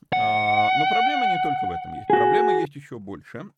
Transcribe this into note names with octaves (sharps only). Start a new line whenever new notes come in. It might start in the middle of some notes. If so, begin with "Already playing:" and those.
F#5
F#4 G#4